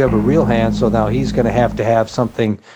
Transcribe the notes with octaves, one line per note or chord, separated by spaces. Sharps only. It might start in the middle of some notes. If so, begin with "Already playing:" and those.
A1 G#3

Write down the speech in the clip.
have a real hand. So now he's going to have to have something